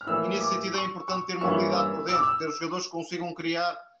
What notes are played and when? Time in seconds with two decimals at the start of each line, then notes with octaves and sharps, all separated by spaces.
0.01 F6
0.07 A2 E3 A#3 E6
0.41 D6
0.74 C#6
1.08 C#6
1.41 G2 E3 A#3 C#4 E4 C#6
1.75 E6
2.09 E6
2.15 D6
2.23 E6